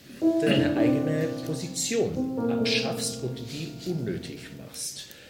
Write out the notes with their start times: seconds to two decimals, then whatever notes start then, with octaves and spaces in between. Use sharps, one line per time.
0.22 E4
0.54 D4
0.76 D4
0.86 C4
2.16 C4
2.37 A#3
2.59 A3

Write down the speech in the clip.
deine eigene Position abschaffst und die unnötig machst.